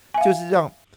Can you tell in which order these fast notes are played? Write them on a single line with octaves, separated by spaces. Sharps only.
G#5 E5 F5